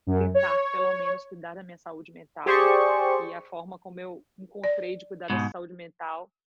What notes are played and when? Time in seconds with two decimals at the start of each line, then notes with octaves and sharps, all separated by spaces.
0.07 F#2
0.34 C#5
2.46 G4 G#4 C5 D5 C#6
4.64 D5
5.30 G#2 B2